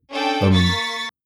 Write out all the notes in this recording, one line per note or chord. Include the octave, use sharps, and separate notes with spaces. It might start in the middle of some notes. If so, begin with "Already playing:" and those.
C#4 D4 A4 G5
A#3 C#6 A6 B6